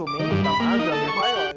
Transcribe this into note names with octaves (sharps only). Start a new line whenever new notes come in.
D6
D#3
G2
B5
A#3
D#4
A4
C#6
F#5
G4